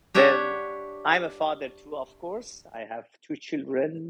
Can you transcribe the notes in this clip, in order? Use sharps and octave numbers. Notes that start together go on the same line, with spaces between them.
D4 G4 C#5 E5 F#5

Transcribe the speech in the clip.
Then I'm a father too, of course. I have two children.